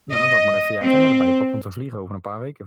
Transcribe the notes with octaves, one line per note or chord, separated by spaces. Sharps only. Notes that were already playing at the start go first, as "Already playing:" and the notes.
D#5
C4